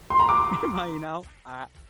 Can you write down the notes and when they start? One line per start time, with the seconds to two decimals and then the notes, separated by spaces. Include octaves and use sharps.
0.10 C6
0.20 A#5
0.29 D6